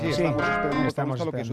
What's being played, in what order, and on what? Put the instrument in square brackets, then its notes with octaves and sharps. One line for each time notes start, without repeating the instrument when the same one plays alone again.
[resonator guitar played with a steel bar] D3
F3 G#3
D3 C4